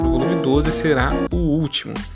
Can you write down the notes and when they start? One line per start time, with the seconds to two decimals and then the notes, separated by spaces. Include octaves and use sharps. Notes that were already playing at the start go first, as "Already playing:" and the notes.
Already playing: E3
0.19 F3 A#3 C#4
0.64 A#2
1.10 F3 A#3 C#4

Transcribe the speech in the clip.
do volume 12, será o último.